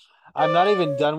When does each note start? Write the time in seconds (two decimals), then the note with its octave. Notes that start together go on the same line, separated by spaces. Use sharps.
0.39 C5 D5
0.84 C#5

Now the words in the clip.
I'm not even done